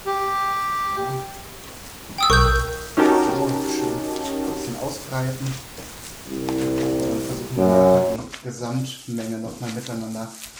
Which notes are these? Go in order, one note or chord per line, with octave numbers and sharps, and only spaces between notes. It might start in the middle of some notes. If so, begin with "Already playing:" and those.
G4
G5 D#6 E6
B1 A#4 C#6 F#6 G6
C#4 D#4 F#4 G4 A#4 A5
C2
F#2